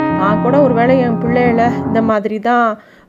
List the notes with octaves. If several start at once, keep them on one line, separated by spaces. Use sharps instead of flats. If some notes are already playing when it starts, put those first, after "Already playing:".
Already playing: C#3 D#4
F2
F2
C#3
F2
F2
F2
F2
F#2
C#3
F#2